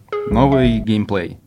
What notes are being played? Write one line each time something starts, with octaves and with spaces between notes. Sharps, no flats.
G#4
B1
E5
G1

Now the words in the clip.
новый геймплей.